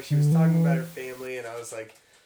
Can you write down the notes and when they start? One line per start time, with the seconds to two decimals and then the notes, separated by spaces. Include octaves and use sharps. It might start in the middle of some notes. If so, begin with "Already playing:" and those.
0.10 D3
0.32 E3
0.54 E3